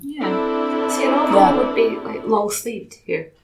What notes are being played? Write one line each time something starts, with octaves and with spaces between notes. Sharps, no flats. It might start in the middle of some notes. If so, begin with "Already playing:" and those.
C4 D4 E4 A4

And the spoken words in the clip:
yeah, See, an overall Yeah. would be like long sleeved here.